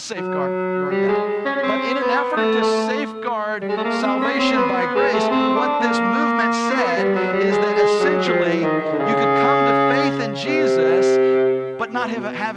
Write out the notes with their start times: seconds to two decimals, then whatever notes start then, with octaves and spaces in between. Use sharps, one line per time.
0.16 F#3
0.90 G3
1.08 G#3
1.45 C#4
1.56 C#4
1.63 C4
2.01 B3
2.37 A3
2.61 A3
3.61 G3
3.69 G#3
3.77 A3
3.84 A#3
4.02 C4
4.21 C#4
4.39 C4
4.57 B3
4.76 B3
4.95 G#3
5.13 A3
5.31 C4
5.55 D4
5.80 A#3
6.70 C4
6.78 B3
6.97 G3
7.16 F#3
7.33 G3
7.51 G#3
7.76 G#3
8.00 F#3
8.25 F3
8.44 E3
8.62 D#3
8.80 D#3
8.92 D3
8.99 C#3
10.45 C3
11.93 B2
12.17 B2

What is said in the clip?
safeguard guard that. But in an effort to safeguard salvation by grace, what this movement said is that essentially you could come to faith in Jesus, but not have, have